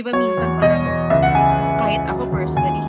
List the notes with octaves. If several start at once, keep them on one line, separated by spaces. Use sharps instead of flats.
F#3 C#5
E2
B2 D#5
E2
C#2 E5
F#5
C#3 G#5
C#2
C#2
F#3
D#2
D#2 G#5